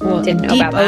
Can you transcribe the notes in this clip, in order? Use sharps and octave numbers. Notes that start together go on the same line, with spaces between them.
G#3 D#4 D#5
F4 F5
C#4
A#4 A#5
A#2